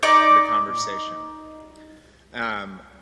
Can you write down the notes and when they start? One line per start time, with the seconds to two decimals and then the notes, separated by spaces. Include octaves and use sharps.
0.03 D#4 D5 D6